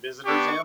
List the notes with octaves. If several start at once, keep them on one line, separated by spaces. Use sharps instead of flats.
B3 D4 G4 C#6